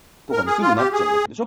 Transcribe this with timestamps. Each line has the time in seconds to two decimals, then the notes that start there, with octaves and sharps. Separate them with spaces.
0.32 A#4
0.46 G#4
0.62 F4
0.78 G4
0.93 G#4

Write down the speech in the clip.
とかにすぐなっちゃうわけでしょ？